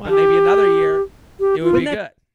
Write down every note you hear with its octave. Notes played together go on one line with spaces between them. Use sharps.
G4
G4
F4